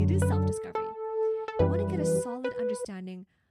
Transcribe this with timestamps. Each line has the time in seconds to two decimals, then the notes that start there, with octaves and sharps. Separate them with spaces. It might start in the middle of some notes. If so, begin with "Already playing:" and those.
Already playing: F#2 D3 F#3
0.22 B4
0.32 A4
0.75 A4
1.48 A4
1.59 F#2 E3 G3 B4
2.44 B4